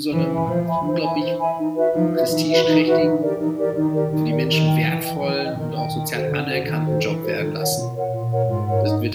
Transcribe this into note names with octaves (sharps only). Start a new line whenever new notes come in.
E3 C5
E5 G#5 B5
F3 C5
E5 G#5 B5
E3 C5
E5 G#5 B5
C5
E5 G#5 B5
D#4
F#4 B4 E5
F3 D#4
F#4 B4 E5
E3 D#4
F#4 B4 E5
E3 D#4
F#4 B4 E5
E3 D#4
G4 A#4 D5
E3 D#4
G4 A#4 D5
D#3 D#4
G4 A#4 D5
D#3 D#4
G4 A#4 D5
D#3 A#4
D#5 G5
E3 A#4
D#5 G5
E3 A#4
G5
D#5
D#3 A#4
D#5 G5
D#3 D4
F#4 A4 C5
D3 D4
F#4 A4 C5
D#3 D4
F#4 A4 C5
E3 D4
F#4 A4 C5
D#3 F4
A#4 C#5 F#5
B2 F4
A#4 C#5 F#5
A#2 F4
A#4 C#5 F#5
G#2 F4
A#4 C#5 F#5
D#4